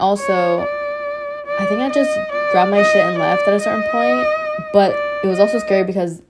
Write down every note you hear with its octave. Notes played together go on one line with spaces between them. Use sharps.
C#5
D5
D5
D#5
D5
D#5
D5
D#5
D5
D#5